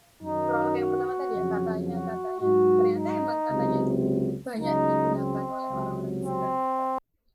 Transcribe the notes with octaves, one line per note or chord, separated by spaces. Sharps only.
F#2 D#3 F#3 D#4
F#4
F2 C#3 F#3
F#4
G#2 F#3 F#4
D#4
C#2 C3 F#3
C#2 C#3 F#3 D#4
C4
C#2 C3 F#3
C4